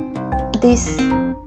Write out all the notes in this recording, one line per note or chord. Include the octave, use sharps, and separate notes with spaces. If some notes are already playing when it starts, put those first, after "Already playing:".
Already playing: C4
C2
C2
F2
D#3
C4
F2